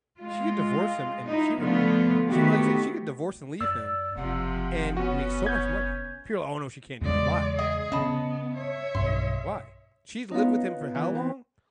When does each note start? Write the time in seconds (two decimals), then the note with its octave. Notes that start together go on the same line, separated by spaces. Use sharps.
0.20 G#3 F4
1.27 D#4 E4
1.60 D3 F3 A3 B3 F4
2.28 D#3 A3 B3 F#4 G4
3.61 F#2 D5 E6
4.17 F#1 C3 F3 F#5
4.97 B3 C#4 F#4
5.46 G6 G#6
7.01 E2 C#3 G3 G#3 D5
7.59 G#4 D#5
7.92 C#3 B3 C#4 D#5 A5 B5
8.55 C#5 E5
8.95 B1 G2 C6
10.31 B3 C#4 D#4 F4
10.95 E3
11.15 B3 C4